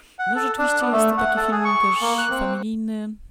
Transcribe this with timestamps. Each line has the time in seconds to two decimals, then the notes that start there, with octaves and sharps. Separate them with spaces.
0.19 F#5
0.36 A4
0.58 D4
0.81 B3
0.93 A3
1.17 F#5
1.37 A4
1.52 G#4
1.65 C#6
2.01 A#3
2.18 F#6
2.30 C4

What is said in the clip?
No rzeczywiście jest to taki film też familijny,